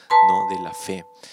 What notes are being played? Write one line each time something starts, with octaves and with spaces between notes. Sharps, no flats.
B4 A5 A#5 C6